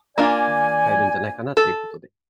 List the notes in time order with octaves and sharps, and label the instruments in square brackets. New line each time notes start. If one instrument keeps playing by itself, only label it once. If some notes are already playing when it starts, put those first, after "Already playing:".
[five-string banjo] A#3 D4 F4 [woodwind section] D5 G#5
[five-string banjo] A4